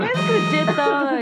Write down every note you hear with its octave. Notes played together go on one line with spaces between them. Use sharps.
E3 F#3 G#3 D#5